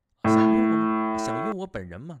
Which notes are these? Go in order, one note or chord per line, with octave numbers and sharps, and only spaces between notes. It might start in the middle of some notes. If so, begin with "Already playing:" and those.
A2